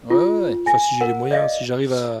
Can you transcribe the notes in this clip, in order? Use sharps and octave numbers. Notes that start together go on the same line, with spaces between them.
F4
G#5 A#6
A#4 F#5
D5 D#5 F5 A#6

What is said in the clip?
Ouais, ouais, ouais. Enfin, si j'ai les moyens, si j'arrive à.